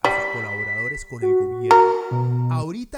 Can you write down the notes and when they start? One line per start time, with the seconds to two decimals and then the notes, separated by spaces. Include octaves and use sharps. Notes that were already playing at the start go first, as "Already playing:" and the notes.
0.05 G3 B6
1.22 F#4
1.71 A#4
2.11 B2